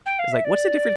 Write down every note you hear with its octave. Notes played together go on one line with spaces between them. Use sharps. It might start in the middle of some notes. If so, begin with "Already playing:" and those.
G5
F5
E5
D5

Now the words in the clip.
It's like, what's the difference